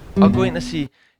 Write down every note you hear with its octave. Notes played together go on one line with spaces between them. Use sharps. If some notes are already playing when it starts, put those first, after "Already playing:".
G3
A#2
B2